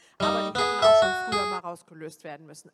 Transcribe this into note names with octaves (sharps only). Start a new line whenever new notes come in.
G3 D#4
B3 G#4
A4 E5
F#4
G#4